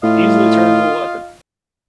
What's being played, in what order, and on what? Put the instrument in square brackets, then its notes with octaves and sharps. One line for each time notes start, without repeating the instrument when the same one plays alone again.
[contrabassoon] A2 [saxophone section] F4 D#5 F5